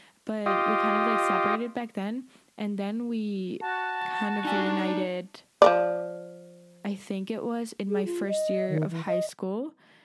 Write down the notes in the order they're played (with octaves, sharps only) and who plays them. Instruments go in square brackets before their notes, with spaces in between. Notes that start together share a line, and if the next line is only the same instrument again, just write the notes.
[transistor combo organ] F4 G4 D#5
[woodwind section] F#4 [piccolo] A5
[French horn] D4 [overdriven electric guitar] D#4 G#5
[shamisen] F3 A#4 D5
[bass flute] G#4
F4
D#5
D#3
E3
D#5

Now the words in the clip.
But we kind of like separated back then and then we kind of reunited I think it was in my first year of high school